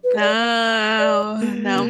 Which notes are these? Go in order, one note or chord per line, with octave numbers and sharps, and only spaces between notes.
B4
D5
D5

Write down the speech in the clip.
Não, não.